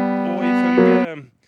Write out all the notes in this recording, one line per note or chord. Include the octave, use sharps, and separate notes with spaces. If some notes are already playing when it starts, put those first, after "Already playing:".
Already playing: G3 B3
B3
F#3 A#3